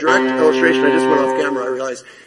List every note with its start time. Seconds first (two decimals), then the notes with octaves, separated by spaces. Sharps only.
0.07 C3
0.39 C3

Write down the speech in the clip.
direct illustration. I just went off camera, I realized.